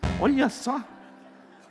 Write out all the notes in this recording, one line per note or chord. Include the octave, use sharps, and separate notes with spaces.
C2 F2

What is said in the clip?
Olha só.